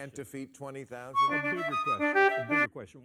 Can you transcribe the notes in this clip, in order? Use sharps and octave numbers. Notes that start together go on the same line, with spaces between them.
C#6
D4
D4
E5
D#6
D#6
D4
G4
E5
D4